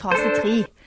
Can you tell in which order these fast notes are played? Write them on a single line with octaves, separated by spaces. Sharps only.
C5 A4 D4